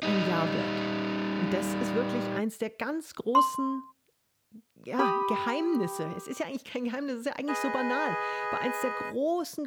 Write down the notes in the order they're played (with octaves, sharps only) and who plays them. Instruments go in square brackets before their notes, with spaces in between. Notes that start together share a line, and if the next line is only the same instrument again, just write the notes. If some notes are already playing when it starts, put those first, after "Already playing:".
[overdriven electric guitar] G3 D#4
[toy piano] C6
[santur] G4 B5 D#6
[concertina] G#4 B4 D#5 G#5